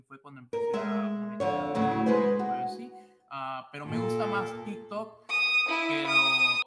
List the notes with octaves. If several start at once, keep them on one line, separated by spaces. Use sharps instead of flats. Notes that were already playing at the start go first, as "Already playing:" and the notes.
A#4
G#3 E5
F2 D3 C#5
D2 A2 C#3 F#3
G#3 G#4 B4 C5
F#4
A#2 A4
D#6
E4
D#6